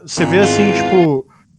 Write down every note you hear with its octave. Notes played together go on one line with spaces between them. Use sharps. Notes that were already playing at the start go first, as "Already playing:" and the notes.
G#1 A#2
E2 G#3 F4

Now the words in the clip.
Você vê assim, tipo.